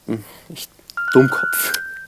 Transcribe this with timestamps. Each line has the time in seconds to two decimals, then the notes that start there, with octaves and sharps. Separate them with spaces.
0.97 F6
1.08 F#6
1.32 F6
1.38 F#6
1.69 G6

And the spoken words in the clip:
Hm, Ich, Dummkopf.